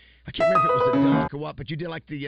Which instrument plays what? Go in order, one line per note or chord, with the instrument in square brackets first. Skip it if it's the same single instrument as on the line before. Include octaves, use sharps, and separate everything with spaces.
[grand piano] E5
D#6
B4
B4
C#3
D#2